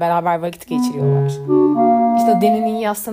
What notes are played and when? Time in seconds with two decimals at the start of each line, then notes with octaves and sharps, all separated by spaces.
0.68 B3
0.96 C#3
1.48 D4 F#4
1.75 A#3 F5